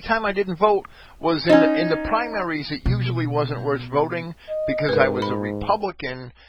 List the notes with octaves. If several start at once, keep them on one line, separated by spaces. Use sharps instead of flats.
C#4 D#4
B2
D#5
G#2 A#4 B4
B5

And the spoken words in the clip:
time I didn't vote was in the in the primaries. It usually wasn't worth voting because I was a Republican,